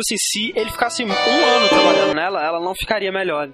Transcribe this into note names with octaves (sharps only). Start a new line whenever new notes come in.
E4
D#4 B4 D5 F#5 G5
A#3 C5
C#3 G3 D#4 G#4 A5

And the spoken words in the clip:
assim, se ele ficasse um ano trabalhando nela, ela não ficaria melhor.